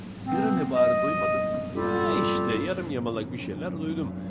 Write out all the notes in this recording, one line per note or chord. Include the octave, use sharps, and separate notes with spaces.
C3 E3 B3 C4
D#5
G3 F4 G4 A4